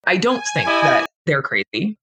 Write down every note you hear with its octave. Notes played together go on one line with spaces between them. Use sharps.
G#5
E4 G4 D#5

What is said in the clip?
I don't think that they're crazy.